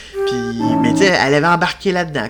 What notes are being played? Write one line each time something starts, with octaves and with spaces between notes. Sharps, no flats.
G4
A2 E3 C#4 D#4 A5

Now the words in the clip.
Puis, mais tu sais, elle avait embarqué là-dedans.